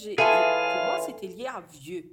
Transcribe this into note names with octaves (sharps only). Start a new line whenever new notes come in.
E3 C#4 F4 G#4 A4 F5 G#5